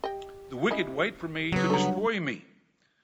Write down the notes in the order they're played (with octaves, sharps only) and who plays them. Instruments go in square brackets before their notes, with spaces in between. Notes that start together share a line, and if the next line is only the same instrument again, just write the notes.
[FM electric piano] G4 [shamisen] D#5 G5
[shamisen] C#4 E4 D#5
[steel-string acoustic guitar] C#3 B3 [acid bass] F#3
[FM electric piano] G3 D4 [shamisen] A4 A#5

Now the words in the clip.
The wicked wait for me to destroy me,